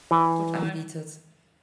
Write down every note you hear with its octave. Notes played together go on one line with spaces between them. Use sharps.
E3